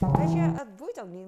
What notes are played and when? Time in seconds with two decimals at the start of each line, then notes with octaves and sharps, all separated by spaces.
0.02 F#3
0.07 C#3
0.12 G2
0.18 E3